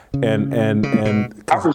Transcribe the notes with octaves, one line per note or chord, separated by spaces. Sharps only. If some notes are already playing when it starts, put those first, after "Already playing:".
C#3
C#3
B2